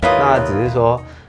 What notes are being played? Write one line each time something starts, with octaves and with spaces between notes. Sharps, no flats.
D#2 E4 F4 A#4 B4 C#5 D#5 F5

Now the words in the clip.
那只是说，